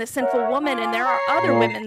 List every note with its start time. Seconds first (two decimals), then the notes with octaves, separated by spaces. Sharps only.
0.20 A#4 C#5 E5 F#5
0.63 F4 G#5 D6
1.06 C#5 A#5 C7
1.36 A#2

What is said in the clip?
the sinful woman, and there are other women